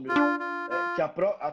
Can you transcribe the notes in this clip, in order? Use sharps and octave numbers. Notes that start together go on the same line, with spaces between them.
F4
D4
F4
F4